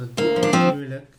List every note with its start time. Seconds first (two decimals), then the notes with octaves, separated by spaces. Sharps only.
0.17 D2 A#3
0.36 F3
0.43 D4
0.53 F3 C4